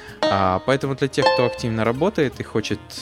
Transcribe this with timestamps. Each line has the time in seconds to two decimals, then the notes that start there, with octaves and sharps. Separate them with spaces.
0.23 D#4
1.22 C5 A5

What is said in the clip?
А, поэтому для тех, кто активно работает и хочет